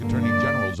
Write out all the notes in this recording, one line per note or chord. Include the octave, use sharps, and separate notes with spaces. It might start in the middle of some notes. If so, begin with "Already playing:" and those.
Already playing: G2 D3 A#3
D5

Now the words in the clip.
Attorney General's